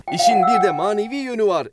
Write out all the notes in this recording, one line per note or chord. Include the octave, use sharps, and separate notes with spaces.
G5
F5
F#5
E6
G5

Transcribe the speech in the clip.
İşin bir de manevi yönü var.